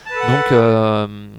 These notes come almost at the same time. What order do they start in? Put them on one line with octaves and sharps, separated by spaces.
A5 B4 A4 F#5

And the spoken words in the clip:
Donc euh,